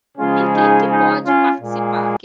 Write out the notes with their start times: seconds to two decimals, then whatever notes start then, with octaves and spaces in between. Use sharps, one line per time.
0.17 C#3 F3 G#3 C#4 F4
0.53 D#4 G#4
0.89 D#4 G#4
1.25 C#4 F4
1.60 A#2 G#3